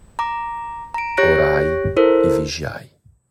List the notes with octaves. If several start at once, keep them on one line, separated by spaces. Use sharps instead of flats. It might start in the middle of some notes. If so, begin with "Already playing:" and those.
A#5 D6
A#5 D7
G4 C#5 F#6 A#6 D7
E4 A4 A#4 C5